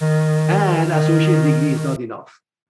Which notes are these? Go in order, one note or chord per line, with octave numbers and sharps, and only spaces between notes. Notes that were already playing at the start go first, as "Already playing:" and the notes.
Already playing: D#3
D#3